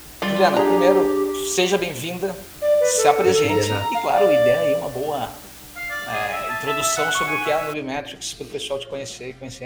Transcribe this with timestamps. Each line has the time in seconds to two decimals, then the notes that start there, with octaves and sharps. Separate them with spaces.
0.22 G3 F4 D5 A6
0.57 D4 G4 G#4 A#5
2.62 D5
2.80 B4
2.97 A4
3.33 A4
3.49 A#5
3.95 F5
4.13 D5
5.76 F5
5.90 D5
6.13 G#4
6.32 E5
6.49 A5
6.66 E5
6.83 E5
6.97 F#5
7.15 C#6
7.28 G#5
7.45 E5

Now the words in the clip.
Juliana, primeiro, seja bem-vinda, se apresente e, claro, ideia aí uma boa é, introdução sobre o que é a Nubimetrics para o pessoal te conhecer e conhecer